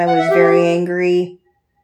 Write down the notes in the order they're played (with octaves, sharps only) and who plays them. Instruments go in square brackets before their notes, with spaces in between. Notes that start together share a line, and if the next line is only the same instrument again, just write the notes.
[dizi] F#5
E5
G4